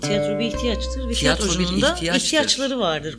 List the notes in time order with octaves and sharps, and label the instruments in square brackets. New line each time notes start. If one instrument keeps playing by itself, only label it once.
[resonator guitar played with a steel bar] D3
[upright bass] B1 [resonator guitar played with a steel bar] C5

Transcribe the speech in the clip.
tiyatro bir ihtiyaçtır ve Tiyatro bir tiyatrocunun da ihtiyaçları vardır